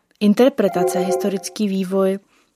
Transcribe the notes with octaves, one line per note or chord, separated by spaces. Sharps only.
F#4 C5 F5 G5